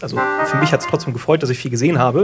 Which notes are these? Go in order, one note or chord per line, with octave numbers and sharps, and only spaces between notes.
C4 D4 G4 C5
D#4 D#5
D#5
F4 F5
F4 F5